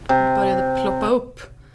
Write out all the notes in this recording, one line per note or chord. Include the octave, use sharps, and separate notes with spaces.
C3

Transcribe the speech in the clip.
började ploppa upp,